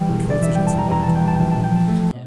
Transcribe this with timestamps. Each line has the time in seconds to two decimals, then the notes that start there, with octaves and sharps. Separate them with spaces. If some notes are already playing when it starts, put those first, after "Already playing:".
Already playing: E3 G3 G5
0.09 E1
0.26 E2 D5
0.41 E3 E5
0.55 G3 G5
0.67 A5
0.74 E1 A#5
0.90 E2 A#5
1.03 E3 A5
1.15 G5
1.23 G3 A5
1.35 A#1 G5 A5
1.51 A#2 A5
1.63 G5
1.71 F3 A5
1.88 A3